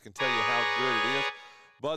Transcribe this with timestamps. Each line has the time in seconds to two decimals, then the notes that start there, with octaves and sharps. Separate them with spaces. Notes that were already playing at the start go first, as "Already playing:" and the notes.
0.19 G#4 B4 C#5 D5 A#5 D#6